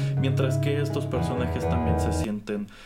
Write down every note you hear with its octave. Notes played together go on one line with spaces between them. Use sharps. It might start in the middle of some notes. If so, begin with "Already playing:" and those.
Already playing: C#3 G#3 C#4
G#2
E4
E4
G#3
E2
E2
E2
D#3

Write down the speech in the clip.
mientras que estos personajes también se sienten